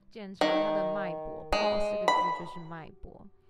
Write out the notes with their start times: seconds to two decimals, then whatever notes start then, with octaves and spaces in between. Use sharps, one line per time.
0.41 D#3
1.53 G#3
2.08 B5